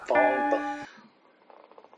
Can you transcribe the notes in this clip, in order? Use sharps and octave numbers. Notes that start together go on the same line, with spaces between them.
D4 G#5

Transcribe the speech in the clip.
ポーンと。